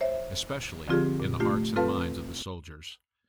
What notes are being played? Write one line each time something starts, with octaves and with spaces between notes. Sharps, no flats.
C5 C#5 E5
D3 F3 C4 F4 G4 G#4
A#2
A3 D4 F4 G4
C4 F4 A4 B4 F5 A5